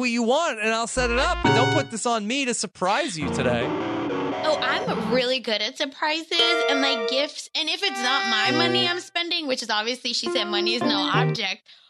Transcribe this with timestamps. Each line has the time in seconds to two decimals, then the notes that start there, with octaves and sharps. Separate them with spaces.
0.97 A1 F4
1.45 A#2 C#3 G4 F#5 A#5
3.22 F2 A#3
3.61 D4 D#4 F#4 G4
3.80 D4 E4 G4 C5 F#5
4.09 C#4 D4 F#4 A#4 B4
4.32 G4 C#5 D#5 E5 F#5
4.87 F3 G3 A4
6.39 A#4 E5 F5 D6 G7
7.88 G4
8.47 B2
10.26 F4
10.81 C3 D4 F4
10.97 B6
11.14 D#3 C4 G4